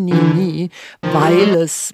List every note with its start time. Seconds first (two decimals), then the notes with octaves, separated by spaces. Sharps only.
0.11 D3 E3
1.03 D#3 F3
1.22 F3 G3
1.39 F#3 G#3